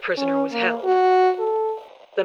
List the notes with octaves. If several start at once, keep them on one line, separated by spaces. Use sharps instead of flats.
C#4
A#3
F#4
A4